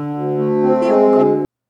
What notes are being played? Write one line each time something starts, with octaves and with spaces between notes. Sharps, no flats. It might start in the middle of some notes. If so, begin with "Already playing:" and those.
Already playing: D3
D2
A3
C4
G#3
D2